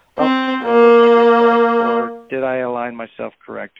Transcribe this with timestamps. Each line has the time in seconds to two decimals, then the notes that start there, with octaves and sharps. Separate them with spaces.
0.18 C4
0.64 A#3